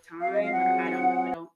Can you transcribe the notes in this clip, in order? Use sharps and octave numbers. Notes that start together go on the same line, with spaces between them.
F#3 C4 F4 G#4 F5
D#5
F5
F#5